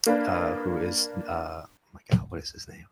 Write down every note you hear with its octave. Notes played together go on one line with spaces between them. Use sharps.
A#3 D4 B4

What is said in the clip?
uh, who is uh, oh my god, what is his name?